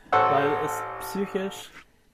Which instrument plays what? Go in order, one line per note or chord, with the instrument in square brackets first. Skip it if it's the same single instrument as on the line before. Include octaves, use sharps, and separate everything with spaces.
[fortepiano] A1 A4 C5 C#5 F#5 E6